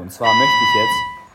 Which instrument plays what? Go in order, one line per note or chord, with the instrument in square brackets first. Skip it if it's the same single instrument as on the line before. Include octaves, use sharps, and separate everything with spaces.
[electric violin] B5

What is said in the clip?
Und zwar möchte ich jetzt,